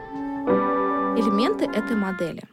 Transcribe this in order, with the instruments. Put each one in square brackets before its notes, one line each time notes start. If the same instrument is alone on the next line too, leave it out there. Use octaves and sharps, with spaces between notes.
[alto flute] C#4
[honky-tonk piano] G3 B3 [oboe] D5
[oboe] D6
F4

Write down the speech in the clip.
элементы этой модели.